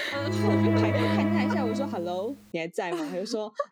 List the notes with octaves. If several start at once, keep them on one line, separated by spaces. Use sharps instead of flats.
G#2 E4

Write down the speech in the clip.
那我就抬头看他一下，我说 “hello，你还在吗？”他就说